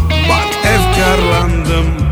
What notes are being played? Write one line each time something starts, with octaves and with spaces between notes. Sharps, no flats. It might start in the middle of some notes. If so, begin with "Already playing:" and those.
D#4
E4
G#4
G#4
G4
F#4
G4
G#4
A4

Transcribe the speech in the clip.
Bak efkarlandım